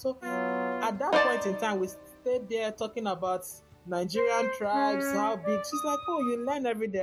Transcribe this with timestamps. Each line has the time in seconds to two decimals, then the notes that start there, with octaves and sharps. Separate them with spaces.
0.23 F#3 B3 F4
1.13 D#4 F4 C5 D5 A5
4.15 C5
4.74 C#4
5.45 D5
5.73 D#6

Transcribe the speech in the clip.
So at that point in time, we stayed there talking about Nigerian tribes, how big. She's like, oh, you learn every day.